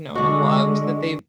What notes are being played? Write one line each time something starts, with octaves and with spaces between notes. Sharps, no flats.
D3 G#3 D4 F#4 D#5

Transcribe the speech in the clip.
known and loved, that they,